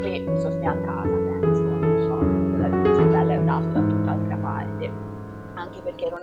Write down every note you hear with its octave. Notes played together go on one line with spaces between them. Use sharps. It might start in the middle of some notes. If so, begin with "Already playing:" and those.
Already playing: F#2 B4
E3 C#5
F#2 B4
F#2 A4
E3 G#4
E3 A4
F#2
F#2
F#4
G#4
E3 A4
E3
G#2